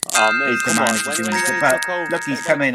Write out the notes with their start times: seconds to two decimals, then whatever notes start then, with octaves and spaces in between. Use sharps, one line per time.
0.15 D#6 F6 G6 C7 D#7 E7
1.32 A#5 G#6 A#6 C#7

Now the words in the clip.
Oh man, come on! When, when, when he took over, look, he's come in